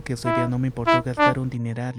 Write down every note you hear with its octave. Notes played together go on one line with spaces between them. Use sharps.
E4
E4
D4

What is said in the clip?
que ese día no me importó gastar un dineral